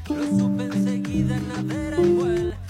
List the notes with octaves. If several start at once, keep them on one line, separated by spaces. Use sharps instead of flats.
D4
B2 G3
B2 G3
C3 G3 D#4
C3 G3
D3 G3 F4